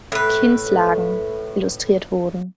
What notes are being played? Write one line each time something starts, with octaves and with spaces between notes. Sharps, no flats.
A2 B4